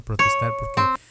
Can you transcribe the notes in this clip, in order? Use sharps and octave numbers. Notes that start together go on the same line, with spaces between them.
C#5
C4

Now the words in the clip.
a protestar porque